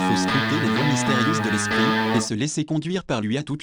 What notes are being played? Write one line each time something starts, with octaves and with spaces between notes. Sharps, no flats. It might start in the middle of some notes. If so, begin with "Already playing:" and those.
Already playing: F#2
A2
A2
B2
A2
G#2
A2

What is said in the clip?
faut scruter les voies mystérieuses de l'Esprit, et se laisser conduire par lui à toute